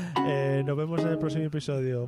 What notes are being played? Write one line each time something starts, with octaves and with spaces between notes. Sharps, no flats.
C#3 C#4 F#4 F#5 B5
D2 D#4 G#4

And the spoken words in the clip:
eh, nos vemos en el próximo episodio.